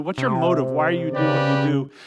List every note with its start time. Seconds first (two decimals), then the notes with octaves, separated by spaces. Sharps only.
0.18 C3
1.14 C#3 G4 B4 D5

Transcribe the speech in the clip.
What's your motive? Why you do what you do?